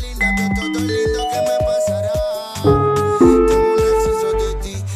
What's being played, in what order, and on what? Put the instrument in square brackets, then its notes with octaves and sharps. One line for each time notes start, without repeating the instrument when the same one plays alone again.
[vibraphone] G3
D#4
A4
F#5
D#5
[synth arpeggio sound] G2 C#3 [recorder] G#4
[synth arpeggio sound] C4 F4 [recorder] A4